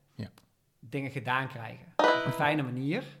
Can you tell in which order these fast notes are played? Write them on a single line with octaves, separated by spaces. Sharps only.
D#4 B4 E4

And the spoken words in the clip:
Ja. Dingen gedaan krijgen op een fijne manier.